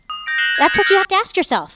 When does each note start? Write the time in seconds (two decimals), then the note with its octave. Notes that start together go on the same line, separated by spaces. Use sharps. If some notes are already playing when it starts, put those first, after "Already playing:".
0.10 D#6
0.26 G6 A#6 D7
0.38 F#6 C7 E7 F#7 G7
0.56 G#6 E7
0.74 F#6 G#6 A#6 C#7 D7
0.86 F6 F#6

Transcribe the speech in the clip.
That's what you have to ask yourself.